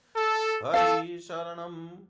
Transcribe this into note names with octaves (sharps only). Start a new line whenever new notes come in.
A4
A4 F5